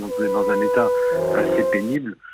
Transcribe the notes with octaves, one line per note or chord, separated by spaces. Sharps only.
B4
F#2 E3 C5
C5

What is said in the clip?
Donc vous êtes dans un état assez pénible